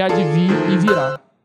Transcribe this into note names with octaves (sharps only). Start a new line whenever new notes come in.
F4 G#4 A4 D5
D2 D#3 F3 A3
C5 E6 F#6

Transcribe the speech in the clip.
há de vir e virá.